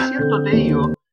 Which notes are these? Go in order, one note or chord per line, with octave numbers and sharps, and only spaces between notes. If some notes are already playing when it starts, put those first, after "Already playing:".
Already playing: C4 G6
D3
D#2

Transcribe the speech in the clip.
cierto te digo,